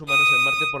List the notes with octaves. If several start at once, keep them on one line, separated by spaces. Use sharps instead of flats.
D#6